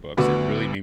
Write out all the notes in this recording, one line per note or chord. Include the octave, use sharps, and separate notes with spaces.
D2 D3 B3 F#4 B4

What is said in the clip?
books it really made